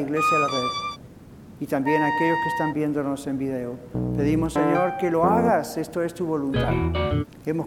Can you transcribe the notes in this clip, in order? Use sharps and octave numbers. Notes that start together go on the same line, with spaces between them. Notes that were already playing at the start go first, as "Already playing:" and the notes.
D#6
D6
A#5
B1
D3
G5
F2
D#1 B2 A#3 G#4 B4 D#5
E3 F#4
E2
D2 F#4 D5
F2 A#2 D3 D#3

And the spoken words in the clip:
Iglesia a la Red. Y también a aquellos que están viéndonos en video. Pedimos, Señor, que lo hagas. Esto es tu voluntad. Hemos